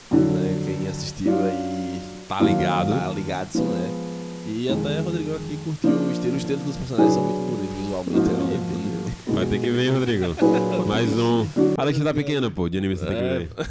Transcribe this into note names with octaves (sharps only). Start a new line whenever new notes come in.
F2 D3 F#3
F#3 D4 F4
F2 D#3 F#3 A#3 F4
F3 G#3 B3
F2 D#3 G#3
F3 A#3 D4
F#3 D4 G#4 B4
G#2 F3 A#3 D#4 F#4
B2 G#3 D#4
A#2 F#3 D4 G#4 B4
D3 F#3 D4 F#4